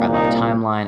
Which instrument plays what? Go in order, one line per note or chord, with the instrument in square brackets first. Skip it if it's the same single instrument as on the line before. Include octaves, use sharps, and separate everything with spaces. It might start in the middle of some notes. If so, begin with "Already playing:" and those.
Already playing: [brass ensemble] C2 A#2 A#3
D#4